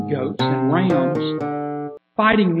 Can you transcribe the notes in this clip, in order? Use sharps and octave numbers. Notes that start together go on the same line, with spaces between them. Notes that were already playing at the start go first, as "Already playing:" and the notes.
Already playing: G#2
C3
F3
D#3
D3